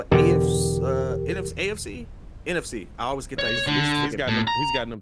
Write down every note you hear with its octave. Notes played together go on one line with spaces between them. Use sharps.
E2 B2 D3 G4 A#4
C#5
D3
A2
A#5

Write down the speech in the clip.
an AFC, uh, NFC, AFC, NFC. I always get that he's, confused. He's, he's gotten him. He's gotten him